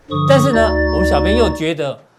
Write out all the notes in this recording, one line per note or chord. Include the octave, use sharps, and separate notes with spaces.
G2 D3 F3 C#6 D#6
D2 D#4 F#4 D5 A6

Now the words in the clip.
但是呢，我们小编又觉得